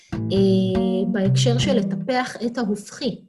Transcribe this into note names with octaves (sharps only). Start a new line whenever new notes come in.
A1 E3
A1 A#2
A#3
C3
E3 G3